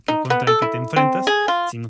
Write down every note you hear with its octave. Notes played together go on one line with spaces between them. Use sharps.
D#4
B3
A4
E4
C4
G#4
F4